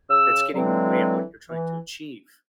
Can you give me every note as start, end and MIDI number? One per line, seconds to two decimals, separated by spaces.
0.09 0.47 49
0.09 0.47 88
0.54 1.21 50
0.54 1.21 52
0.54 1.21 54
0.54 1.21 56
0.54 1.21 60
1.49 1.78 52